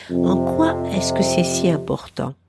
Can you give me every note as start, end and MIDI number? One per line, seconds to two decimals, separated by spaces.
0.11 1.88 41
0.11 1.88 48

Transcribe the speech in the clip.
En quoi est-ce que c'est si important?